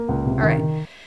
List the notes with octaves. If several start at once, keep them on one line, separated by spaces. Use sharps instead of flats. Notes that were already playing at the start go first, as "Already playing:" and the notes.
Already playing: A#3
C#2
C3
D#3
D#3